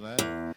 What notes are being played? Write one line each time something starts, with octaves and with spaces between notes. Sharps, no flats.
E2